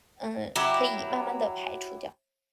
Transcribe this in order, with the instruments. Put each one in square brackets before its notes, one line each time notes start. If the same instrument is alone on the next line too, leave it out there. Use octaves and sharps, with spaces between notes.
[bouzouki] F#3 E4 G4